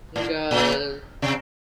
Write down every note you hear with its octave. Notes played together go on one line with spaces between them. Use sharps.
A2
A#2
C3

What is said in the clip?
那个